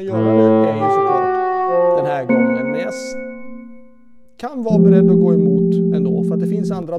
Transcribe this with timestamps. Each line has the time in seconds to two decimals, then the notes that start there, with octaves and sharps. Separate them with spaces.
0.08 A2
0.80 G4
1.07 F#4
1.68 F3
2.29 A#3 C4 C5 C#7
4.70 F3 G#3 A3 G4